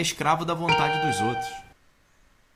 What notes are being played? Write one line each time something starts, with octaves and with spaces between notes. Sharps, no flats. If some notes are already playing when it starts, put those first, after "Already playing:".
A#4 G5 D7 F7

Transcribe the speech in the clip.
escravo da vontade dos outros.